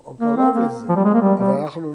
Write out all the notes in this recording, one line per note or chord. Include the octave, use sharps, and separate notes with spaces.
A#3
C4
A#3
F3
G3
G#3
A#3
G3
G3